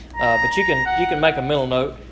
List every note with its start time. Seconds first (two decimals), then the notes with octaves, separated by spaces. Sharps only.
0.16 A#5
0.51 A#5
0.86 F#5
1.21 F#5